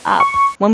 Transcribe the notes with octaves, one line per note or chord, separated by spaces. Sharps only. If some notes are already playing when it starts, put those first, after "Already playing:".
C#6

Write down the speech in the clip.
up. When